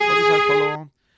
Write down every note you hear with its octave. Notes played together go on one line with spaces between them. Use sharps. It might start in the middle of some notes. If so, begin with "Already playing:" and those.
Already playing: G#4